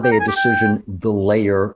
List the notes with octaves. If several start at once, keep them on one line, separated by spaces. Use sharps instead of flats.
G5
A#5
G#5
G4
G5